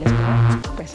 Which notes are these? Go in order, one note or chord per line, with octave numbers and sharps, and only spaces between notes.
A#2